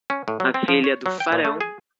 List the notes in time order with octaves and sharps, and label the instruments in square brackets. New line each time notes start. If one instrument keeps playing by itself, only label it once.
[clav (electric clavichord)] C#4
A2
F#3
C4
F3
C#5
F#3
G5
A#2
A3
G#4